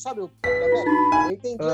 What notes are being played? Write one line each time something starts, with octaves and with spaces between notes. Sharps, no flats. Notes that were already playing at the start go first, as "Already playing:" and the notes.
B4 B6
F4
D#4 F#4 B5
G#5